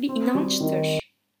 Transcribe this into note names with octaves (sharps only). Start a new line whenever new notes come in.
C4
G3
D#3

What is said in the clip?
bir inançtır.